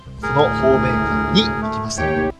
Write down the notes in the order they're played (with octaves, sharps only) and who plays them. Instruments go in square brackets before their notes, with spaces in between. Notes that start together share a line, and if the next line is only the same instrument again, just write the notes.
[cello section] D2 A2 [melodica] G#4 A#4
[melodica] A3
[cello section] D#2 G4 C#5 [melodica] G5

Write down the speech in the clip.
その方面館に行ききました。